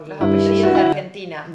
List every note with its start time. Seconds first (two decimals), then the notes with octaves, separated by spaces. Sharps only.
0.21 G2 E4
0.63 F#4
0.75 E4